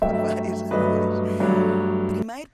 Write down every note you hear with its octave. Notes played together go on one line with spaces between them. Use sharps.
G2 F#3 A3 E5 G5
G2 F#3 A3 B4 D#5
G2 F#3 A3